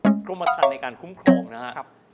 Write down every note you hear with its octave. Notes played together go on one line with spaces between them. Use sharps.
G#3 A3 C#4 D#5
F5 F#5 B5 D#6 F6
C#5 E5 F5 A#5 C#6 D6
F#3 C4 C#5 G#6 A#6